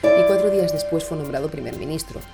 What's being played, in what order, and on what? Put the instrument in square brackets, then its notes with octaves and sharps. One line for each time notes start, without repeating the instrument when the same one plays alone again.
[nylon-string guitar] E4 D5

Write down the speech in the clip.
y cuatro días después fue nombrado primer ministro,